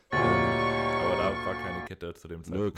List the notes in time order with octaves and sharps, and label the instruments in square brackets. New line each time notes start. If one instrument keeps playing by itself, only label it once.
[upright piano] D2 A#2 [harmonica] G3 D#4 C#5 [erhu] C#6 [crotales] A6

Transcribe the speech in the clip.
Ähm, Aber da war keine Kette zu dem Nö, Zeitpunkt.